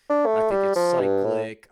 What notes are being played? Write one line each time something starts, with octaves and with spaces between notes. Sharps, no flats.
D4
A3
G3
F3
G2
A2